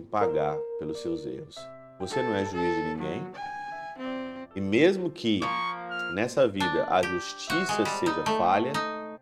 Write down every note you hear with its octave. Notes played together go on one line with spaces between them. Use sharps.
A#4
A4
A4
F#3
G#5
C4
F3 A#3 C#6
F6
D4
G4
F#4
G#3
G3
D#4
A3
D#4